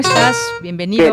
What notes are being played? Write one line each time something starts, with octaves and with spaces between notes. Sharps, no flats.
F#4
C5
D#4
A#4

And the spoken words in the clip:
estás? Bienvenido.